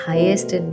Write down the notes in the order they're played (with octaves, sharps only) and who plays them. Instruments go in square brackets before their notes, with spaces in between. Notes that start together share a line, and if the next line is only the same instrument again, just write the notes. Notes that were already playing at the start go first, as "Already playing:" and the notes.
[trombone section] B2 E3 A3 E4